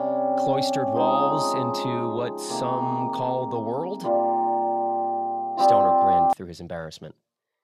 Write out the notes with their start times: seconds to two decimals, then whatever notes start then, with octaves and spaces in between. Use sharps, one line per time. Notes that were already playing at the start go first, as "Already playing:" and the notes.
Already playing: C3 G3 C#4
0.94 F3 G#3 D#4
2.49 C3 D#3 A#3
4.04 A#2 G3 A#3 F4
5.57 G3 C4 F4